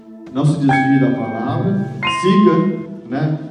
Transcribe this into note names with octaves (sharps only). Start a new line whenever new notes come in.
G5 G#6 C#7
A#2 C#3
C6 A#6 C7 D#7 F7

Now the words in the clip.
não se desvie da palavra, siga, né?